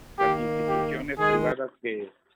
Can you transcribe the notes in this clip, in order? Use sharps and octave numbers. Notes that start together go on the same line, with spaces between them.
D#3 A#3 G4
G4
D#3 G#3 G#4